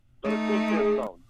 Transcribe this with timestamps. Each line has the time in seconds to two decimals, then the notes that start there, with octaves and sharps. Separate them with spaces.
0.25 A3 D#4
0.71 G#4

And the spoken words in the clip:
para contenção